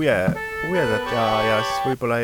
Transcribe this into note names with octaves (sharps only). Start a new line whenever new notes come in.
A4
B3 A#4 B4 F#6
G4 C#5 G5 A5 B5 C#6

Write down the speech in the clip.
uje, ujedad ja, ja siis võib-olla